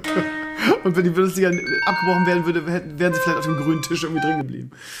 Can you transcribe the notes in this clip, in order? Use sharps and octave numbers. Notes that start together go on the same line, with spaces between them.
D#4 D#5
C#7
G6
A#5
F#6
C5
D6
G5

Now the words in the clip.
Und wenn die Bundesliga abgebrochen werden würde, wären sie vielleicht auf dem grünen Tisch irgendwie drin geblieben.